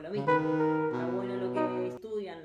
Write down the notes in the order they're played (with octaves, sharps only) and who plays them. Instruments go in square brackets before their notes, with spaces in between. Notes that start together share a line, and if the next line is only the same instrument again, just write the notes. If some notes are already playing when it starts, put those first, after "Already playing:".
[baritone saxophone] C#3
[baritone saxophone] D#3 [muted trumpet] B4
[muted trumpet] A#4
[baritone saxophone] B2
[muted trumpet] D#4